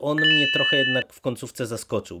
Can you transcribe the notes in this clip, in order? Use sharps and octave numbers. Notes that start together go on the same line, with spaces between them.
A6
F#7
E7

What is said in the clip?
on mnie trochę jednak w końcówce zaskoczył.